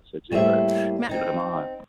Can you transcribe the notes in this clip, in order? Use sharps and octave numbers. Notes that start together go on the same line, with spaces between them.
A2 G3 A#3 C5 E5
C4 D#4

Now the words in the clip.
C'est-à-dire, euh, c'est vraiment. Euh,